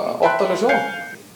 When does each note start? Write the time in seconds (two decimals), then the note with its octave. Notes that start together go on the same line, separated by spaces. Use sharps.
0.23 E5 G5 A5 B5 C6 F#6
0.69 F5 G#5 G6 C7 C#7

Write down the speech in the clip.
óttalega sjón.